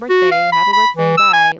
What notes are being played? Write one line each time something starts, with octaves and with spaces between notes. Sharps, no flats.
F#4
F5
B5
B5
E3
E6
G#5